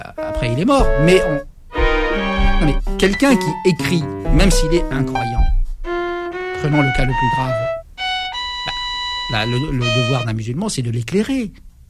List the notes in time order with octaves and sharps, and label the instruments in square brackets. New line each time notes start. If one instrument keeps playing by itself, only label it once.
[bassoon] D#4
[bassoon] A3 [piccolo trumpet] C#5
[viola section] D#4 F4 A#4 B4 D#5 G5
G3 C#4 C#5 G5
[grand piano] G3
G7
B6
F#3
A5
C#3
G2
E3
B4
D#4
C3
G5
[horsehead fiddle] F4
F#4
F#5
A#5
E5
[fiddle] F#5
B5
D#5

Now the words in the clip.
après il est mort. Mais on... non mais quelqu'un qui écrit, même s'il est incroyant, prenons le cas le plus grave, bah, le, devoir d'un musulman, c'est de l'éclairer.